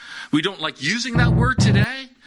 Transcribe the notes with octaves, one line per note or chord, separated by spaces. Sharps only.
B1 E3
G1 D2 B2 G3